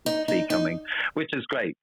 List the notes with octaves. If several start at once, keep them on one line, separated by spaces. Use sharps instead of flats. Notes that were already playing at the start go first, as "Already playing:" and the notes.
D#4
D#4
D#4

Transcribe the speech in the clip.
see coming, which is great.